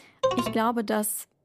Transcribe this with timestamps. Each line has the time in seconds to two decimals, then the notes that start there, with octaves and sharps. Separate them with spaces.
0.24 C5
0.31 F#4
0.39 F4
0.46 A3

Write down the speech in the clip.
Ich glaube, dass